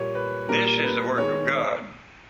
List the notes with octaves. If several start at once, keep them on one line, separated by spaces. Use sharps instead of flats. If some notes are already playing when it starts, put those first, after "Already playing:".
Already playing: A#2 G3 A#3 C#5
B4
A#2 G3 A#3 A#4
B4
D#3 G#3 B3 C#5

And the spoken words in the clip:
This is the work of God,